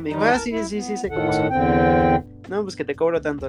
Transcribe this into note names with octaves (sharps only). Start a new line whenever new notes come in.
D#3 G3 D#4
A#4 A5
E4
B3
A2 D#3 A4 F#5
E2 D3 C4 G5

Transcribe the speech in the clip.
me dijo, ah, sí, sí, sí, sé cómo son. No, pues que te cobro tanto.